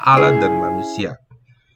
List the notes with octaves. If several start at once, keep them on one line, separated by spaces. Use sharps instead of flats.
C#4 E4 G#4